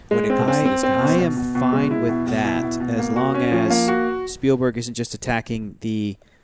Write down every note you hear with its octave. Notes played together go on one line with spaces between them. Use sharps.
G#3
C4
C4
C4
C4
B2
B2
B2
B2
G#3
E4
B2
B2
E4
B2
B2
A#3
F#4
C#4
F3
A#3
F#4